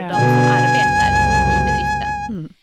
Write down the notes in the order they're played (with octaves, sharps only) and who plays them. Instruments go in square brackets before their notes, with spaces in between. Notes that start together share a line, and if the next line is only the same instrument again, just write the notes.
[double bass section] B2 D3 [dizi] G#5
[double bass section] F#1 C2